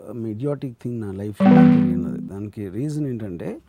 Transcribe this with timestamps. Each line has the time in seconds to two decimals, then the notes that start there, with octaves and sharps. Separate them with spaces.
1.40 G3
1.46 B3
1.51 E3
1.57 B3